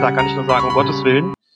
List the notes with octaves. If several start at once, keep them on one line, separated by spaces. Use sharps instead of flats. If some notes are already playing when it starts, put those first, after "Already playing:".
Already playing: C#3 G3 F#5
A#5
B5
C#6
B5
C#3 G3